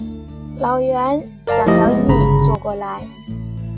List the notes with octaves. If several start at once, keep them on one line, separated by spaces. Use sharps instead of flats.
A#4 D5 F5 A5 A#5
F3 A3 E4 F4 G4 D#5
G#3 B3
G1 C#3 A#5 B5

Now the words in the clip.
老袁想要易坐过来，